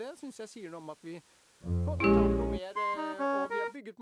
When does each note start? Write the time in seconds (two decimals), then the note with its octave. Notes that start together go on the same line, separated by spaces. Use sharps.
1.62 F2
2.00 A#1 G#3 C#4 E4 G4
2.76 C6
2.97 D#4
3.19 C#4
3.50 A#4